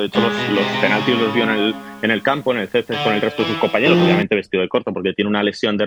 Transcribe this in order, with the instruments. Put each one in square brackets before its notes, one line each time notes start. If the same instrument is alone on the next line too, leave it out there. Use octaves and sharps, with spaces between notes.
[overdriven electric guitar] A#2 [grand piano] G#3
[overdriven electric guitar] B2
B2
C3
C3
C#3
D3
E3
[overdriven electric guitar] E3 [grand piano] F3
[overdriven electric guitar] D#3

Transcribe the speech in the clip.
De hecho, los, los penaltis los vio en el, en el campo, en el césped con el resto de sus compañeros, obviamente vestido de corto porque tiene una lesión de